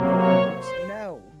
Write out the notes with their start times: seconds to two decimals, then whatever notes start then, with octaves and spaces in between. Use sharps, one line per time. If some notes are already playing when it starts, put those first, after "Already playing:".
Already playing: C3 F#3 A#3
0.13 C#5
0.57 C5